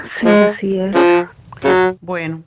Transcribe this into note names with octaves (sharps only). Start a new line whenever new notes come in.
F3 G#3
C#3 F3
C#3 F#3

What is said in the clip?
Sí, así es. Bueno,